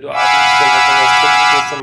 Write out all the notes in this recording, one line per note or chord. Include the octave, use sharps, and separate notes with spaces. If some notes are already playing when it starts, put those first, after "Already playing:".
F5 F#5 G#5 B5 D6 E6